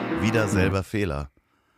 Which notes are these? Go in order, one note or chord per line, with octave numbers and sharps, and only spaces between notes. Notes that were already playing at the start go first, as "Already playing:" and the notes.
Already playing: B1 A#2 G3 C4 D#4
E3
D#3
D3